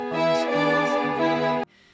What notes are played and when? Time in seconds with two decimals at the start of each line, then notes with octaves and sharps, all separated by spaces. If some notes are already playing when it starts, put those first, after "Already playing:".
Already playing: B3 G#4
0.15 E4 E5
0.49 D4 D5
1.20 E4 E5